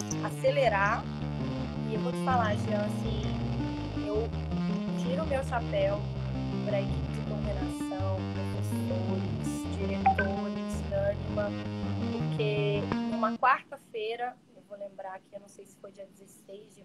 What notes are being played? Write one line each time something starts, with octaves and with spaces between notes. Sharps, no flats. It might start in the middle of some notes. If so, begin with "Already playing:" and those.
Already playing: G#2
D#3
D3
D3
D#2
D2
D2
D2
C3
D2
D2
F3
F3
G2
A#2
G#3
A#2
C2
A#2
C2
D4
G#1
D4
D#2
D#2
F3
G#3
F3
G2
D#2
D#2
D#3
C2
C2
C2
C3
G3
C3
D2
D2
D2
C2
D4
D4
G2
G2
G2
G#2
A#3
G#2
G3
D2
D4
F2
G3
F2
G#3
G#3
G#3
D#2
F1
F1
G#2
G#2
G#2
G2
A#3
D#3
D3
D3
G2
A#3
A#3